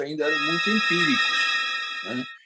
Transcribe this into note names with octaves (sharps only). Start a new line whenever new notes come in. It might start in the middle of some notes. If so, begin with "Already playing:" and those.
D#6 E6 G#6 A#6